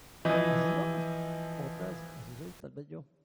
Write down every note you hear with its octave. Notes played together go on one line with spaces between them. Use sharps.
E3 F3 D#5